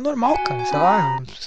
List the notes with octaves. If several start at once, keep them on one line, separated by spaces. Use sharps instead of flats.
G#5
F#4 F#5
G#5
C#4 B5
A#5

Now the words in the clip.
normal, cara. Sei lá, não